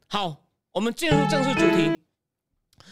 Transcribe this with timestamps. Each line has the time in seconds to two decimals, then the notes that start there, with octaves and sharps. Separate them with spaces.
1.11 D#3 G3 A4 G#5
1.57 G#3 E4 D#7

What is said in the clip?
好，我们进入正式主题。